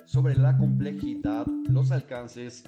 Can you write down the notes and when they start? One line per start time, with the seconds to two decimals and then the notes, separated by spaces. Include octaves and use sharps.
0.14 C3
0.37 C3
0.59 G3
0.81 D4
1.03 D4
1.25 D4
1.47 D4
1.69 C3